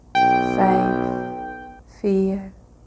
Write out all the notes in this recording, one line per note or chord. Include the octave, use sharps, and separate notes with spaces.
B1 G5